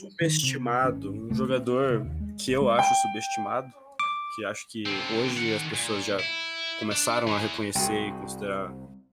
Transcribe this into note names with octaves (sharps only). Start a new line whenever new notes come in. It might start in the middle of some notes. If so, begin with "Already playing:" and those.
D#3
C3
G#1 C#4
C#2 C3 A3
C4
C3
D#2
G#3
G1
G#3
G5
D6
D3 C4
D#3 F#5
A#2
E4
D4
E2 E3
C2 F#4 G#4 G5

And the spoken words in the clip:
Subestimado, um jogador que eu acho subestimado, que acho que hoje as pessoas já começaram a reconhecer e considerar